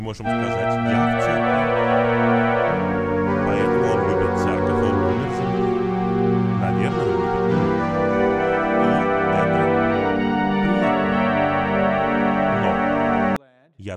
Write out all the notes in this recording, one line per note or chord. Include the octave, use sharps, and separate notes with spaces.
A#2 A#3 E5 G5
D5 F#5
C#5 E5
B4 D5
A#4 C#5
F#2 D3 A#3
G4 B4
F#4 A#4
A#2 F#3 A#3 F#4
G4
F#4 A#4
G2 E3 A#3 G4 B4
B4 D5
D5 F#5
E5 G5
G2 D3 G3 A#3 F#5 A#5
F#5 A#5
D5 F#5
C#5 E5
E5 G5